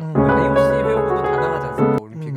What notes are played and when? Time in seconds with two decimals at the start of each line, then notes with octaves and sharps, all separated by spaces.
0.15 D2 C#3 G#3 C#4 G#4
0.29 B4
0.42 C#5
0.56 C#5
0.70 B4
0.84 A4
0.97 G#4
1.10 F#4
1.24 G#4
1.38 B4
1.78 C#3 G#3 B3 A4